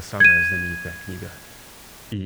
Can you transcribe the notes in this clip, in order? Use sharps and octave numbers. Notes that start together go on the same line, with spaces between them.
G#6 D#7